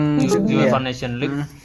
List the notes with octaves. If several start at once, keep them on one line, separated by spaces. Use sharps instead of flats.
C4
F#3
G#4
G3
A3